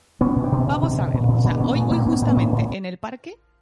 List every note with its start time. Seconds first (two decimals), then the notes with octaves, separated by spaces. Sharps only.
0.21 B2 B3 C#4
0.36 B2
0.44 C4 D4
0.52 B2
0.67 B2
0.83 B2
0.98 B2
1.14 A#2
1.28 A#2
1.44 A#2
1.50 D4
1.59 A#2 B3 C#4
1.75 A#2 A3 B3
1.90 A#2 A#3 C4
2.06 A2 B3 C#4
2.22 A2 C4
2.29 B3 C#4
2.36 A2
2.52 A2